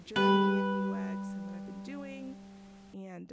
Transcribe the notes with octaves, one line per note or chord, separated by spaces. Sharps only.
G3 B4